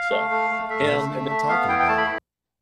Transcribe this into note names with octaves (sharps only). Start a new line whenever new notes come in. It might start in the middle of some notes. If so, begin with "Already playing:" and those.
Already playing: F5
A3
A3
A3
A3 E5
A3
A3
A3
B3 F5
E4 G5
G5
A3 A5
B5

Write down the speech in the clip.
So Why isn't and talking about him?